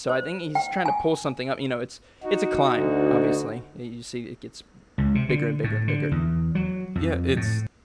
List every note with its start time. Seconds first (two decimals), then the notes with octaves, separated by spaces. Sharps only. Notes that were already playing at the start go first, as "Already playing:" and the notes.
0.09 C5
0.55 G5
0.86 G#5
2.23 D#4 F#4
2.76 D2
4.98 C#2
5.15 C3
5.29 D3
5.64 A2
5.88 D3
6.12 E2
6.55 F#3
6.96 F2
7.36 A2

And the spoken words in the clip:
So I think he's trying to pull something up. You know, it's it's a climb. Obviously, you see it gets bigger and bigger and bigger. yeah it's